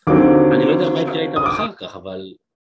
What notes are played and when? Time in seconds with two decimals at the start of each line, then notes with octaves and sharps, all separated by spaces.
0.07 D#2 D3 F#3 C4 D6
1.36 D#6
1.46 D6